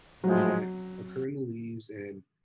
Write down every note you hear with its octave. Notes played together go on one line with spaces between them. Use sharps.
A2 F3 F#3 G#3